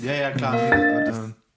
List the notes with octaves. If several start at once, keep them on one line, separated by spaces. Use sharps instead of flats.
A#3 A#4 F5
D4 A6
D#5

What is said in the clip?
Ja, ja, klar. Nee, aber das ähm.